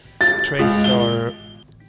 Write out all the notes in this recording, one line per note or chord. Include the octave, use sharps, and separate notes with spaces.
A6
C#2
G7